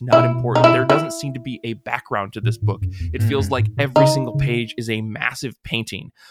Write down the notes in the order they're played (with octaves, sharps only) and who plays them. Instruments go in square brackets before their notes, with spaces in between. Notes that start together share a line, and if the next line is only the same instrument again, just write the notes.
[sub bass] B2 [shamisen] E4
[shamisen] D#4
E4
E4
[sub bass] A#2
G#2
F#2
E2
G#2
F#2
G#2
B2
[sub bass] C#3 [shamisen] D#4
[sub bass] C#3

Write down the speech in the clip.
not important. There doesn't seem to be a background to this book. It mm. feels like every single page is a massive painting.